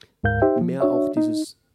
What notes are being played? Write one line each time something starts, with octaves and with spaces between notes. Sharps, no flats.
D2 G#2 A#4 F5 G6
D#4 G4 C5 E5 G5
F3
D4 F#4 C#5 E5
D#4